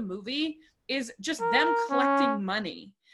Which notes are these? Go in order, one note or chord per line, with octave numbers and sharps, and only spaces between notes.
A#4
C#4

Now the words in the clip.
movie is just them collecting money,